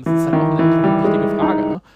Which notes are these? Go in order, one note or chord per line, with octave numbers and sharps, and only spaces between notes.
E3
D#3
E3
G3
G#3
D#4